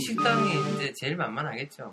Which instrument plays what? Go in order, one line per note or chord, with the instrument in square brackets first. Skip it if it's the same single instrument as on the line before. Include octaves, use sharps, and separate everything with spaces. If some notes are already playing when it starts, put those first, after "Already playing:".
[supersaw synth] D3 G3 [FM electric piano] D#6